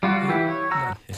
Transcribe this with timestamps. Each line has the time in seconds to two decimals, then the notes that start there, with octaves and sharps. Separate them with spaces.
0.03 G3 F4 F#4
0.28 E3 E4 G4
0.48 C#5
0.71 F#4 A#5 E6